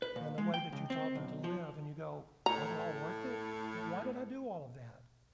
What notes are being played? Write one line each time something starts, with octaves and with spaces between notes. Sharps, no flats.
B4
A#2
G#3
G5
C#2
C4
B1
F3
A2 A#5